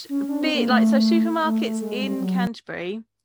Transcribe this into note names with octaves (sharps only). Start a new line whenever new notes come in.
C#4
D4
C4
A#3
A3
A3
A3
G#3
G3
F#3